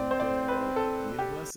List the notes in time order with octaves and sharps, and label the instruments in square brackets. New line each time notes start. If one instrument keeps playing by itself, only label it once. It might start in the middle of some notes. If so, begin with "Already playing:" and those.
Already playing: [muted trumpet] C4 [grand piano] D5
[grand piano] C5
D5
B4
A4
G4